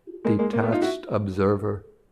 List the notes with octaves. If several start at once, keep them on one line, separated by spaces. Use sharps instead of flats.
G#3 A#3
G#3 A#3
A#3
A3 B3
D#4 F4
E4 F#4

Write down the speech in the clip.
detached observer